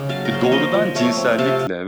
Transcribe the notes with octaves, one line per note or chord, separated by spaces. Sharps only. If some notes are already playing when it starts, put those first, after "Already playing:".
Already playing: C#3 D#4 C#6
F#3 F5 A5
A#4
A#3 C5
C#5
F3 C5 D#5
F3
A3 C#5 F5
C4
C3 F5 A5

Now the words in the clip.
Doğrudan cinsellikle